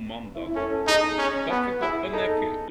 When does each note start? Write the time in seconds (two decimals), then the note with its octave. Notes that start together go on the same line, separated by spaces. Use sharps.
0.35 E4
0.46 E4
0.55 C#4 A4
0.87 D#4 G#4
1.18 C#4
1.50 B3
1.81 E4 G#4
2.13 D#4 A4